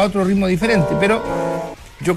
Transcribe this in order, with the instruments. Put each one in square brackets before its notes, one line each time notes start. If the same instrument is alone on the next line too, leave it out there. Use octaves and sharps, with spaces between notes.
[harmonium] G3 [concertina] A3 A#4 B4
[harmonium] E3 F3 C#4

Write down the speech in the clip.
otro ritmo diferente. Pero yo